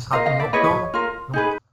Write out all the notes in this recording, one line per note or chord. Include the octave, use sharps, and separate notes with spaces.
F4 A#4 D#5 F5
D#5 F5
D5 E5
E4 G#4 B4 C#5 D#5
F4 A#4
D#4 G#4 B4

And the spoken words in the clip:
sera toujours temps. Donc,